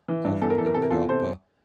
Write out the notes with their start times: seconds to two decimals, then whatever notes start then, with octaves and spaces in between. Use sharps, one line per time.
0.08 E3
0.25 G2
0.42 E2 A4
0.50 A#4
0.58 E3 A4
0.66 A#4
0.74 C3 A4
0.82 A#4
0.90 E2 F4 A4
1.09 C3 A4 C5